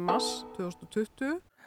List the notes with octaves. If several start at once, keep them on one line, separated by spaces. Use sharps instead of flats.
B3 D#4 A4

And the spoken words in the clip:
mars 2020,